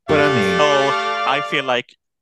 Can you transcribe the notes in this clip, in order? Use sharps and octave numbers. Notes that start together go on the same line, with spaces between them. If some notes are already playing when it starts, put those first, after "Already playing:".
A3 G4 D5 F5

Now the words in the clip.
But I mean, so I feel like